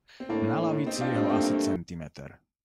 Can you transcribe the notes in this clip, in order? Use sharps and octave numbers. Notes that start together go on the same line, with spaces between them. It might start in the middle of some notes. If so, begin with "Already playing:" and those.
C4
A2 A#3 D4
C4 D#4
G4
D4 F4
G2 C4 D#4
A#3
A3 C4
A#3
A3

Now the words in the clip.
Na lavici je ho asi centimeter.